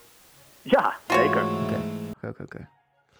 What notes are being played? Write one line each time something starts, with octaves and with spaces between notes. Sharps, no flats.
G#2 E3 A3 F4 F#4 C#5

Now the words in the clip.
ja, zeker. Oké, oké, oké, oké.